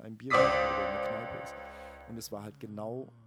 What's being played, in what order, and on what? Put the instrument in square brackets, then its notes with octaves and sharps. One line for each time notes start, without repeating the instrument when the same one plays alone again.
[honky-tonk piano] C#2 C5 D5 D6 D#6 B6